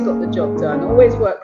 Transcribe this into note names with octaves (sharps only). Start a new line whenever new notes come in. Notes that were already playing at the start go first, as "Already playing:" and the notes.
Already playing: A#3 C#4
G#4
G#2
G#3
D#3
C#4
G#1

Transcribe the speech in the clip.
got the job done, always worked